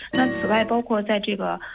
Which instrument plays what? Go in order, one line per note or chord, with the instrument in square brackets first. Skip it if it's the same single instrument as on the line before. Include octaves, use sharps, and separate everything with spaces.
[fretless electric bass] D#1 F#3 A#3 [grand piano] A2 F#7 [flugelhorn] D5 [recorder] A#6